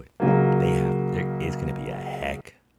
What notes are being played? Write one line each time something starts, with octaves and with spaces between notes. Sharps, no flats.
C#2 C#3 F#3 A#3